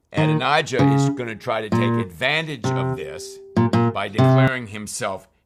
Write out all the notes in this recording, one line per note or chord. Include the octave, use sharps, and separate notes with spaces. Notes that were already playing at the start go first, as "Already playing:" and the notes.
D#3
C#3
A#2
C3
A#2
A#2
C3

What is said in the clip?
Adonijah is going to try to take advantage of this by declaring himself